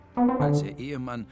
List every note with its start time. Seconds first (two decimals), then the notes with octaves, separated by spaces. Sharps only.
0.17 B3
0.29 C4
0.40 D3